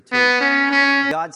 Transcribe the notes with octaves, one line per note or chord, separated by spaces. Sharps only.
B3
C#4
C#4